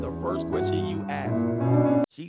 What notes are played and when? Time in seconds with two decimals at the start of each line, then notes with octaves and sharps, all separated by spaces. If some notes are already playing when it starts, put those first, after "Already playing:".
Already playing: E2 B3 C#4
0.29 E4
0.52 G2 F#4
1.25 A#2 E4
1.60 B2 C#4
1.73 D4
1.85 C#4